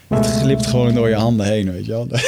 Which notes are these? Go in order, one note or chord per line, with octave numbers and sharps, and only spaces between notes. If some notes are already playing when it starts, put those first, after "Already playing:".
C#2 B2 G#3 A3 E5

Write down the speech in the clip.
Het glipt gewoon door je handen heen, weet je wel.